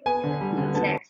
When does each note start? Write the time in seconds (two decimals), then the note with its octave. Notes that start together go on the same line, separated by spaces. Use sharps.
0.06 B3 G#5
0.24 D3
0.41 G3
0.58 D3
0.74 B3 A5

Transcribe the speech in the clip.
know we were Yeah, yeah. snack